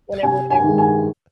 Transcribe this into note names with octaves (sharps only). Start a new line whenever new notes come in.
C3 G#5
G#5
D#3 G#3
G#5